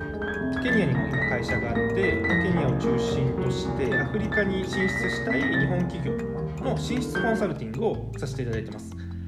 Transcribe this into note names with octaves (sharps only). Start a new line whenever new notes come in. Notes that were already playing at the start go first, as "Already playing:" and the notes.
Already playing: D2 G6
G#3
G6
G#6
C3
G#6
F3 A6
D2 A#6
A#6
G#3 B6
A1 B6
A#3 A#6
A2 B6
B6
F3 A#6
A1
A#3
F1
F#3
E2
B2 A6
F1
A6
F#3
E2 A#6
B6
A#6
B6
A#3 A#6
A#6
C3 B6
A#6
F3 A6
E2
A#3
D#2
D#2
D3
F#3 G6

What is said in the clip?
ケニアにも今会社があって、まあ、ケニアを中心としてアフリカに進出したい日本企業の進出コンサルティングをさせていただいてます。